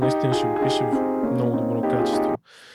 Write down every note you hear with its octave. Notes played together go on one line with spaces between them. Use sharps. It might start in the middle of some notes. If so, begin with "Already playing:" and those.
D#4 G4
F4 G#4
G#4
D#4 G4
C4 D#4
A#3 C#4
C4 D#4
D#4 G4
F4 G#4
D#4 G4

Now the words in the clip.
наистина ще го пише в много добро качество.